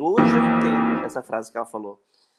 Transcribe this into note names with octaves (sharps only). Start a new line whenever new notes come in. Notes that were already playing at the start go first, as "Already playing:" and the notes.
B1 F2 E3 A#3